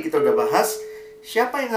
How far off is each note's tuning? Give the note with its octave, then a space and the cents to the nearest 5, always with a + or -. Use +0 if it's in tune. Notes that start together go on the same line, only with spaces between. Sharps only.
A4 -35 D5 +30